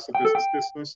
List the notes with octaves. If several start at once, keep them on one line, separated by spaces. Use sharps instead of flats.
G5
A4
G5